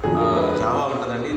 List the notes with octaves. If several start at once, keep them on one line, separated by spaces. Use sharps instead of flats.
F2 D3 F#3 G#4
A#4
B4
B4